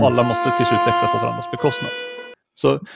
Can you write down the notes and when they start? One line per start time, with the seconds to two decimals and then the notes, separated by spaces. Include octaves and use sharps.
0.11 F4
1.60 B4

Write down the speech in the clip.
mm. alla måste till slut växa på varandras bekostnad. Så